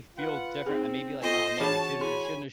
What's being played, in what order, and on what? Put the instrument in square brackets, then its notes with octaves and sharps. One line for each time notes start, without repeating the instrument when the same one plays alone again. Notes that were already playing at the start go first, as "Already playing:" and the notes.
[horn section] F4 B4 F#5
[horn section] C4 [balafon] D#4 G#4
[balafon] B3 F4 A4 [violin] C5 D#5
[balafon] E3 D4 G#4 [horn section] F#4 C#5 [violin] A5
[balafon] E4 G#4 C6 [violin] G#5 B5